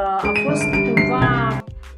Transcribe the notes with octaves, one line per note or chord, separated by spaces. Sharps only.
G#3 D7
D#7
G1
D7
G3 D7
G1 C7
C2 G#6